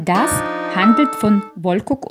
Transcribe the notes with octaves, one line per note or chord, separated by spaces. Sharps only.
F3 D4 D#4
A4 E6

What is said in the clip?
das handelt von Wolkuk